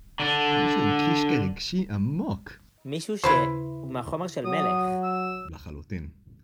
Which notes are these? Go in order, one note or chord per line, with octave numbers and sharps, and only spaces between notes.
D3 D4
D#2 C#3 E4 B4 C5
F#3 D#6
E6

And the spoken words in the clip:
מישהו עם קישקע רגשי עמוק. מישהו שהוא מהחומר של מלך. לחלוטין.